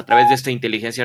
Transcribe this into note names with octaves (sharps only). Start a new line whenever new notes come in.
G#5